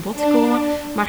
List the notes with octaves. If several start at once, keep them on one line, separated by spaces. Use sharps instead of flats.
D4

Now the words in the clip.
bod komen. Maar